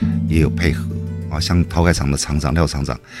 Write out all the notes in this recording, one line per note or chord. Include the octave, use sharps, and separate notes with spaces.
F#2 E3 A3 A#3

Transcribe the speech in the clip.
也有配合。啊，像陶改厂的厂长廖厂长，